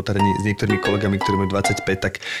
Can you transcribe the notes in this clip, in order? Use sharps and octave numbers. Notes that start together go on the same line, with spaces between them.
A#5
F#4
C#5
B5
F5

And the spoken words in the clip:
teda s niektorými kolegami, ktorí majú 25, tak